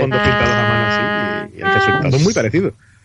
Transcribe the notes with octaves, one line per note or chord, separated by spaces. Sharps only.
G#3
G4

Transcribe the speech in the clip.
fondos pintados a mano así, y, y el resultado es muy parecido.